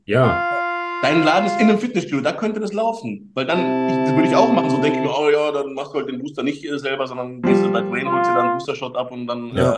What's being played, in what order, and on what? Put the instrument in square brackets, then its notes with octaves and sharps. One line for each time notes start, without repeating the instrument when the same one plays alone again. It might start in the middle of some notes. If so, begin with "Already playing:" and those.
[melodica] F4 F5
[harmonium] C3 E4 A5
[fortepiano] F3 G3
[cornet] F4